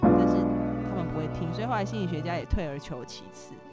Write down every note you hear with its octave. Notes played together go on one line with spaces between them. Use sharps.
B1 B2 G#3 D4 F4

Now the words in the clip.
但是他们不会听。所以后来心理学家也退而求其次，